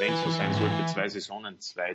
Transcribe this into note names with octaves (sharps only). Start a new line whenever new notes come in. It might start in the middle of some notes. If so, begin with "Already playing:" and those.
Already playing: B4
E3
E3
G#2
E3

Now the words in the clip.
Wenn es so sein sollte, zwei Saisonen, zwei